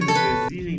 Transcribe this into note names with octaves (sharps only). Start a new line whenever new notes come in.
C#5
A4
B4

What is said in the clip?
eles exigem,